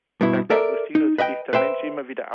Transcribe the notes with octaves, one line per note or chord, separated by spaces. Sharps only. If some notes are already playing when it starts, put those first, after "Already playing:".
G2 B2 E4
A4 A#4 D5 E5
D#4
B4 D#5 E5 G5
B4 C5 E5 G5